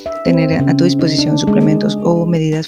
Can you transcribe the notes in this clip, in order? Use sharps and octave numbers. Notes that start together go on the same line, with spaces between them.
E5
C4
C#3
D#4
D4
G#3
G#4